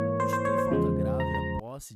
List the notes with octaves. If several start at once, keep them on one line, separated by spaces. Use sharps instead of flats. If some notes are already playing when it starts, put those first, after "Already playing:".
Already playing: G#2 E3 A#3 C#5
C5
C5
C#5
C5
E2 C#3 F3 G#3
A#5
A#5